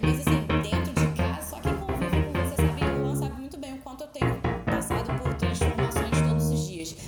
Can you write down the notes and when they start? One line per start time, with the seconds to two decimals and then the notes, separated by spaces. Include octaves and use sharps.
0.03 D#2 D#3
0.27 D#2 D#3
0.49 D#2 D#3
0.72 F2 F3
0.96 D#2 D#3
1.19 F2 F3
1.65 C#2 C#3
1.88 C2 C3
2.01 F3
2.12 D#2 D#3
2.35 F2 F3
2.58 D#2 D#3
2.81 C#2 C#3
4.21 A#1 A#2
4.44 A#1 A#2
4.67 A1 A2
4.90 A#1 A#2
5.08 C2 C3
5.25 C#2 C#3
5.42 F2 F3
5.61 D#2 D#3
5.78 C2 C3
5.95 C#2 C#3
6.12 D#2 D#3